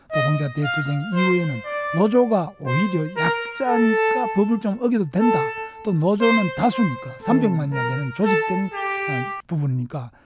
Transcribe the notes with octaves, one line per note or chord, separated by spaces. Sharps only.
D#5
F5
C5
D5
C5
A#4
A4
A4
C5
C5
A4
A#4
A4
G4